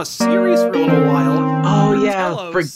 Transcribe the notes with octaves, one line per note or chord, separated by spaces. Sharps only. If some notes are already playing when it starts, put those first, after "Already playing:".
F#3 A#3 D5
C#4 A#4
E3 C4
D#3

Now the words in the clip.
a series for a little while. Oh yeah,